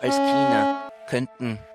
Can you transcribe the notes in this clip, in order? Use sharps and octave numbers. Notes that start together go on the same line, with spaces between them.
C#4